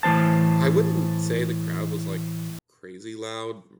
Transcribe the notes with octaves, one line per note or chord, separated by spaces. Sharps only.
A2 E3 G#3 C5 A5